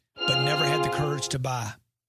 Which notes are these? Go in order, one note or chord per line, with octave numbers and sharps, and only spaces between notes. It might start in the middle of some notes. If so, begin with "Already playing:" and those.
C4 F4 G#4 F6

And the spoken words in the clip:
but never had the courage to buy.